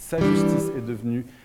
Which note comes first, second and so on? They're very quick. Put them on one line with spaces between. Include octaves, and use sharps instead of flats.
E3 G3 D4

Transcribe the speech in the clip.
Sa justice est devenue